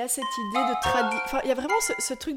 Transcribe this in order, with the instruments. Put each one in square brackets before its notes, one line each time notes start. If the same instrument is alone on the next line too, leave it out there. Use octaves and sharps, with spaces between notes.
[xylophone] C6 A#6
F5 F#5 G#5 D#6 E6
C5 F#5 A#5 C#6 G6
A5 F6 F#6
D7
G5 B5 F6 C7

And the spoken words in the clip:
a cette idée de. Enfin, il y a vraiment ce, truc